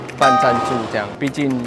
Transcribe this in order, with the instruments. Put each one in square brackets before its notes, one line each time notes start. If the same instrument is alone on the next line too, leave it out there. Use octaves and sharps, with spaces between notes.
[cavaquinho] D#5 G5